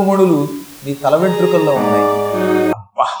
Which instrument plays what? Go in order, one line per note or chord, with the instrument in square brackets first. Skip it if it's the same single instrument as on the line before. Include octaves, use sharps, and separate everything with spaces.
[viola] G#4 A#5
[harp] G#2 [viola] D5
[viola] F#3 D#4